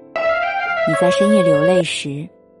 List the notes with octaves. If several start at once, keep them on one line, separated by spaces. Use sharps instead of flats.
E5
F5
G5
F5
E5
C#5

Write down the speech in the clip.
你在深夜流泪时，